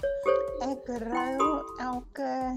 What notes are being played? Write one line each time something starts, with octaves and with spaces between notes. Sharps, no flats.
C#5
G4 A4 C5 C#5
E4 G5 C6
G4 A4 B5 C6 D#6